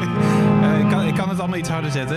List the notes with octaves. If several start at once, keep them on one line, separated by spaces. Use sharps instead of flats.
D#3 G#3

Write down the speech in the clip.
Eh, ik, kan, ik kan het allemaal iets harder zetten.